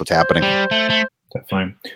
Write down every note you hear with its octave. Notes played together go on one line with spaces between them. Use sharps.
C5
G3
A3
A3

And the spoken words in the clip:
what's happening. Definitely.